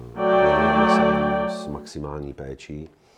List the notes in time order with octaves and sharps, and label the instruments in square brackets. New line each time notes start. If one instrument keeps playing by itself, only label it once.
[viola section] F#3 A3 D5 G5